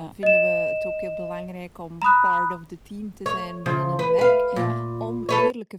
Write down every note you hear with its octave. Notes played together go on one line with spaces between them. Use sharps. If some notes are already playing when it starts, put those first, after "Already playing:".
D#5 E7
A#5 B5 D#6 F#6
C#5
C#3 F3
B4
B4 F5
A#2
A4 B4 C#5